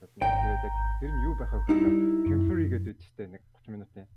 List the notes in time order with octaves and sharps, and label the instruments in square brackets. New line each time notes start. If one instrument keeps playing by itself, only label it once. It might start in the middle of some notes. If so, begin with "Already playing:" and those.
[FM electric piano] G#1 A#5 G6 [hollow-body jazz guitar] G5
[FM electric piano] G3 [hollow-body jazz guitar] D#4 E4
[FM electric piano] F#2